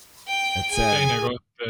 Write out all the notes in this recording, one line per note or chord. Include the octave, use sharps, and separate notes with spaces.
G5
G#4 G#5